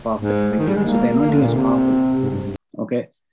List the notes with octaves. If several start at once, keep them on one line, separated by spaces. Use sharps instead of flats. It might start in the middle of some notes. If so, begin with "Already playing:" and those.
G#2
D#3
G3
G#3
A#3
A#3
D3
A#2
C3
G#2
G2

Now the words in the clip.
powerful anointing. So the anointing is powerful. Okay.